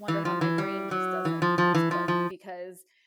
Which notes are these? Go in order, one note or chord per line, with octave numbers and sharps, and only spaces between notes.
E3
F3
E3
G3
F#3
E3
F3
F3
E3
F3
F3